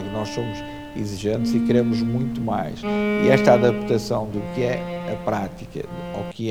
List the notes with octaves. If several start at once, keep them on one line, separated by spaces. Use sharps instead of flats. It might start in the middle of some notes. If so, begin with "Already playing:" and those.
Already playing: D4
A#3
G#3
F3
F3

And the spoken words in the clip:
nós somos exigentes e queremos muito mais. E esta adaptação do que é a prática ao que